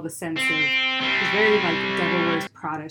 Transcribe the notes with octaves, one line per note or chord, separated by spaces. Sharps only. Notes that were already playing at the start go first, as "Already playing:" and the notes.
C4
G3 C4